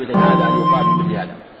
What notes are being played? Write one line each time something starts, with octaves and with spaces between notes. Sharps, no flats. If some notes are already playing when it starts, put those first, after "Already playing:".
D#3 F3 G3 C6